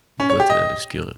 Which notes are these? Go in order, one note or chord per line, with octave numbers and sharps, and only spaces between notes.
C#4
C#5
G4
D#5